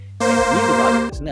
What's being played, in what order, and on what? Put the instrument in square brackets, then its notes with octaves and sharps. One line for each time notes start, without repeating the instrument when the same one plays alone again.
[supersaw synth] A#3 C5